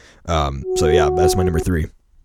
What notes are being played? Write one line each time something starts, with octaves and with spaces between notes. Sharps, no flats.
F#4